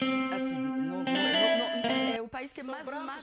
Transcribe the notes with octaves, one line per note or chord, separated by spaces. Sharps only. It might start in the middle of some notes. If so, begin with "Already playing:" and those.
C4
C4
D4
E4
A#3
C4